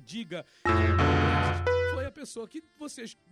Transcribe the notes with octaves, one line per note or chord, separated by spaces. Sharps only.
F2 A2 E6 A#6
C#2 B2 D3
B4